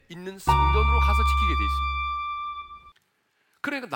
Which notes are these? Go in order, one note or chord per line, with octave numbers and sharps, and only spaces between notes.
C#2 F#4 A#5 D6